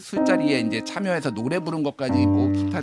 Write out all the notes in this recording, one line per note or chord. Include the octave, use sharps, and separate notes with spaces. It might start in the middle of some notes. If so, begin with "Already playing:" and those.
C4 D#4
G2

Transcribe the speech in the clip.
술자리에 이제 참여해서 노래 부른 것까지 뭐 기타